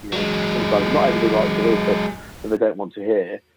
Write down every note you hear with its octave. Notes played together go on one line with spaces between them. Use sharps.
F#3 G#3